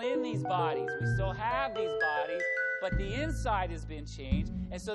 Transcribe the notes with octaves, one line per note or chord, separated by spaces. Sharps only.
B4
D#4
C3
F#5
A#4
G4
G6
A#2
G1
E5
A4
G#6
C5
B6
F#6
A1
F#3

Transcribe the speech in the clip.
in these bodies, we still have these bodies, but the inside has been changed. And so